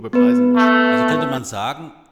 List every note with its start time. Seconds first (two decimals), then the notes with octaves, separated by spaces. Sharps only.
0.13 B3 B4
0.56 A3